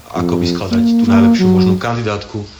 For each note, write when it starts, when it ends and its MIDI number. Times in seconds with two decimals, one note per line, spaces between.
0.16 0.55 41
0.71 1.06 58
1.07 1.33 58
1.39 1.73 54